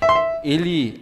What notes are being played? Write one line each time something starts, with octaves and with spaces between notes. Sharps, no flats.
E5
C6
E5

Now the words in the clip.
ele